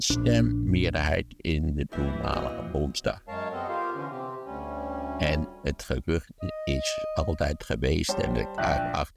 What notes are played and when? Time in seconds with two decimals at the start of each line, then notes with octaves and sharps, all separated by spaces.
0.10 A#1 D4
1.92 E3 A#3 G4 E5
2.33 A#2 C4 F#4 D#5
3.28 F#2 G#3 A#4 C#5 F5 A5
3.52 G3 B3 C4 A4 D#5
3.68 F4 G4 A#4 C5 F5
3.95 D3 E3 C#4
4.11 C3 C4 G4
4.46 D2 G3 C#4
6.41 D#5
8.09 G3 C5 A5
8.58 A#1 D5 E5 G5 F#6